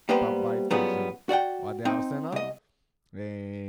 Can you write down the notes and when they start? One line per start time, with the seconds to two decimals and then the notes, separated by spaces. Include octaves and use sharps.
0.09 G3 A#3 B3 G4 B4 C5
0.70 F#3 G3 B3 C#4 F4 G#4
1.29 F#4 D5 F#5 G5
1.85 C4 D#4
2.32 C2 D#5